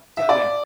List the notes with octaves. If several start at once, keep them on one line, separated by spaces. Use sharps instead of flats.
E5
D5